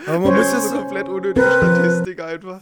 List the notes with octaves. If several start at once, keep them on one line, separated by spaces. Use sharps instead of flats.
C#4 C5 C#5
C4 A#4 B4
F3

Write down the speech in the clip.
Aber man muss es ist so komplett unnötige Statistik einfach.